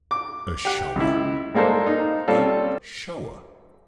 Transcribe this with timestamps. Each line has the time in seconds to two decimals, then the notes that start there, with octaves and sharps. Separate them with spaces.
0.11 D6
0.65 G4 F#5
0.96 C#2 E4
1.54 G3 G#3 A#3 A4 C5
1.87 D#4
2.28 G3 C4 C#4 F4 A4